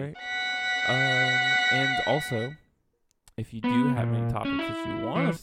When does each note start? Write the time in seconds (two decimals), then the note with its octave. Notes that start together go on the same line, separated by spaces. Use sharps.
0.21 F#5 B6
3.64 B3
3.97 A#2
4.45 C#4
4.59 E4
5.16 E3